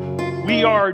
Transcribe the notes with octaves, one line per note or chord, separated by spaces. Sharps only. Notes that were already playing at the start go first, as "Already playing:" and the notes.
Already playing: F#2 C#3 F#3 C#4
F4
D#4